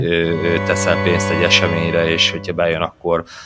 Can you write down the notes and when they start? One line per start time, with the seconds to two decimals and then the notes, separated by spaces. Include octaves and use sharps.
0.25 G2 B4 C#5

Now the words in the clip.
hogy teszel pénzt egy eseményre, és hogyha bejön, akkor,